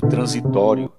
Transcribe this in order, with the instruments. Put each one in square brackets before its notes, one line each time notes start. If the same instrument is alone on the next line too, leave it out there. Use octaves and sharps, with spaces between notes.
[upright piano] B2 B3 E4 [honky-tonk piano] D3
[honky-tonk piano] C3